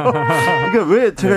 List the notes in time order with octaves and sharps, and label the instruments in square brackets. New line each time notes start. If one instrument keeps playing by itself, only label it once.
[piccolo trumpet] A#4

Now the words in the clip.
이게 왜 제가 네.